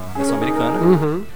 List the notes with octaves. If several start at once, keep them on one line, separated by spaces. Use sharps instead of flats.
C#4 G#4
A#4
D#4 G#4
A#4
G#4
A#4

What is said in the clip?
versão americana. Uhum.